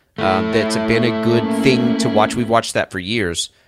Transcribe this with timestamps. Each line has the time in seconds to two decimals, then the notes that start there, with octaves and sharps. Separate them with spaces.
0.18 A3 E4
1.35 A#3 C#4